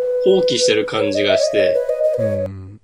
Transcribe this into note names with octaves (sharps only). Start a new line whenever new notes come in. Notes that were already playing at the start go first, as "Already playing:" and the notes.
Already playing: B4
C#5
D#5
E5
C#5
D#5
C#5
B4
D#5
D#5
B4
C#5